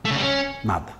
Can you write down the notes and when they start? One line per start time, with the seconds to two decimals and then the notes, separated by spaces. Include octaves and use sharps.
0.05 A3
0.11 C#3
0.16 G3
0.22 C#4